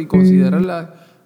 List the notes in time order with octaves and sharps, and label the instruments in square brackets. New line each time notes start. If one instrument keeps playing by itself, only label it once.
[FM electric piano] F#3